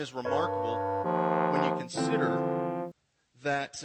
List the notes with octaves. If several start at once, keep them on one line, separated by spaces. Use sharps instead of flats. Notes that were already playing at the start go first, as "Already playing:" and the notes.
G2 A#4 B4 C#5
D#2 F3
D3 E3 F3 C4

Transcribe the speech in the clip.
is remarkable when you consider that